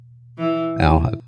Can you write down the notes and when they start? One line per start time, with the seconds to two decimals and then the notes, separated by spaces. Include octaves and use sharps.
0.38 E3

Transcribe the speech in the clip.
you know,